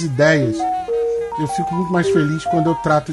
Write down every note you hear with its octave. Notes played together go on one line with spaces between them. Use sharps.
D5
E4
F#5
A#4
A#5
G5
B5
G4
F6
F5
A#5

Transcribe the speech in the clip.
ideias. Eu fico muito mais feliz quando eu trato